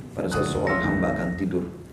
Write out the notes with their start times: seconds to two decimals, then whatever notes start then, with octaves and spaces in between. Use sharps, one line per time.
0.31 F#1 D2 F3 D#6 F#6
0.52 B1 F2
0.67 F4 E6 A#6 C#7
0.81 D#3 A3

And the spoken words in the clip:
pada saat seorang hamba akan tidur.